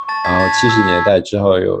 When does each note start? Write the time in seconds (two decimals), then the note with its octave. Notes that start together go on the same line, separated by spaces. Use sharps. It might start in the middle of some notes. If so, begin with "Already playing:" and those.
Already playing: C#6
0.09 A5 A6
0.25 G#6 B6
0.39 A5 A6
0.54 G#6
0.69 E6